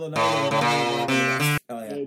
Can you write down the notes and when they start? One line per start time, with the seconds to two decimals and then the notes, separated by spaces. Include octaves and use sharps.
0.16 A2
0.51 A2
0.61 A#2
1.08 C3
1.40 D3